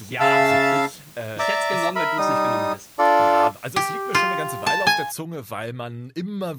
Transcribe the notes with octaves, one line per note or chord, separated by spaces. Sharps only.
C#3 E5 F5 A5 E6
D5 E5 A#5 D6
A#4 E5 B5
G3 D#4 D#6
D4 F4 A4 D5
G4
F4
A5
G#5